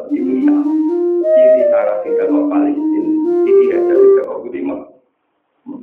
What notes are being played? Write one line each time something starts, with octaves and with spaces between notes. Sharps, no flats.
D4
C4
D4
D#4
F4
D#5
D5
C5
A#4
D4
D4
D#4
D#4
F4
G4
G4
F4
G4